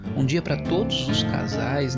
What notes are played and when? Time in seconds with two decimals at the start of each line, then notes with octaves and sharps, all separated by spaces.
0.04 F#2 A2 D3
0.39 D#2
0.65 E3 B3 C4 D4 C5
1.08 D#2 A2 D3 F3 A3 D#4
1.51 D#2 C#4 G#4 D5 D#5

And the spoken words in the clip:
um dia para todos os casais,